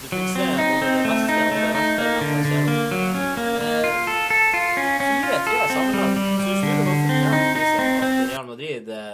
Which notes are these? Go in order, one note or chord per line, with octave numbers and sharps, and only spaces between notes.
F#3
C4
D#4
C4
A3
D#4
A3
D#4
A#3
D3
D3
A#3
F#3
C#4
A#3
A#3
F4
A4
A4
F4
C#4
C#4
F4
A4
C4
G3
G3
G3
D3
D3
C4
D#4
D#4
C4
C4